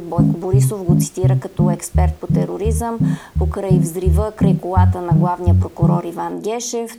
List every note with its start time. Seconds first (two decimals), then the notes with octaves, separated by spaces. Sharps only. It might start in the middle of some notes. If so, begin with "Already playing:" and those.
0.18 D#3 G#3 C#4
0.53 C3
0.89 D#3 G#3 C#4
1.24 C3
1.59 D#3 G#3 C#4
1.95 D#2
2.30 D#3 F#3 C4
2.65 D#2
3.00 D#3 F#3 C4
3.36 D#2
3.70 D#3 F#3 C4
4.06 D#2
4.41 D#3 F#3 C4
4.77 F#2
5.11 D#3 F#3
5.47 F#2
5.82 D#3 F#3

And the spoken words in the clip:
Бойко Борисов го цитира като експерт по тероризъм, покрай взрива, край колата на главния прокурор Иван Гешев.